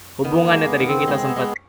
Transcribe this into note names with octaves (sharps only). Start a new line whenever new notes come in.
D#3 B3
A#3
G#3
B3
D#3
C4
G#3 B3
C4
B3
G#3